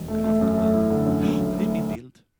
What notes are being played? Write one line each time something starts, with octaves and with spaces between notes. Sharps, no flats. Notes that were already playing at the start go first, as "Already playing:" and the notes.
Already playing: E1
A3
A3
F#2
A3
E4
D3
F#2
F#2
F#1
A3
D3